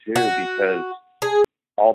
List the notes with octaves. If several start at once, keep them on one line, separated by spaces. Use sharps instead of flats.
F#4
G#4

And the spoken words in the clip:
too because all